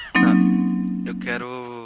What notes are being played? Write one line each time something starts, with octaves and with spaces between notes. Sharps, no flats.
F#3 A#3 C4 C#4 D#4